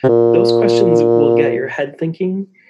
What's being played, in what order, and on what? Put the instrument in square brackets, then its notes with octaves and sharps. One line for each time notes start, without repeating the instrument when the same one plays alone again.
[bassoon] C3
A#2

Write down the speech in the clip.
Those questions will get your head thinking